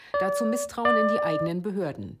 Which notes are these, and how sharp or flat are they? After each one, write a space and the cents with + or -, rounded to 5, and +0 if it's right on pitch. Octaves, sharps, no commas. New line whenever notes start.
D5 -35
D5 +20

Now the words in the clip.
Dazu Misstrauen in die eigenen Behörden.